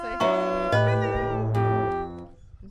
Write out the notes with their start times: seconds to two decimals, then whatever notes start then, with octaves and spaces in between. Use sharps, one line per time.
0.20 F#3 B3 D4 E5 A#5 C#6
0.72 A2 G4 B4 D#5
1.55 F2 G4